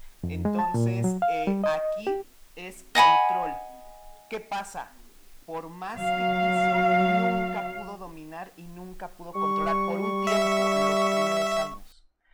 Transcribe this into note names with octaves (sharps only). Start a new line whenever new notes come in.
F2
G#3
A5
A#2
F#3
F5
G3
D#5
G4
D#5 F#5 G#5 B5
F#3 F5
G3 C#6
E5